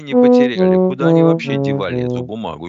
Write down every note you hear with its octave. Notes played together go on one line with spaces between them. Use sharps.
B3
F#3
E3
C#3
B2